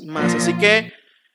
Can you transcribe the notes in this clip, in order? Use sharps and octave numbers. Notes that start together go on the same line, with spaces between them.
A#2 F3 F4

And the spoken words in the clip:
más. Así que